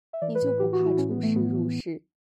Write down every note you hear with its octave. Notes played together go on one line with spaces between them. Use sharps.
E5
E3 D5
B4
A2
B4
E3 G4
F#4
E3
E4
A2 C#4
B3
E3
A3
A2 B3
E3